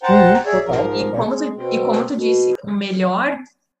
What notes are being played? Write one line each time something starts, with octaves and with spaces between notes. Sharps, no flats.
C5 F#5 G5 A5 A#5
G#4 C#5 D5 E5
G#2 F3 A#4
G#3
B2 C4
B2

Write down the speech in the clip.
Uhum, total, e, total. Como tu, e como tu disse, o melhor